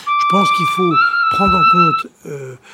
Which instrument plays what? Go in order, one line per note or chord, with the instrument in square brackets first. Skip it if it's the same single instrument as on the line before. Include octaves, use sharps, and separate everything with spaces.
[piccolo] D6
E6
F6
F6
E6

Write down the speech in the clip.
Je pense qu'il faut prendre en compte, euh,